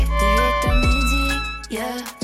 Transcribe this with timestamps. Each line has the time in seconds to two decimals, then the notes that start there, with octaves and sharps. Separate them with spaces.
0.12 D5 C6
0.73 E6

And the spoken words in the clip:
de 8 à midi? Yeah.